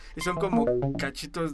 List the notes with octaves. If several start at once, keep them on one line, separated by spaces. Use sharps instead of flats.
C6
E3
A#3
B2
C#3
A#1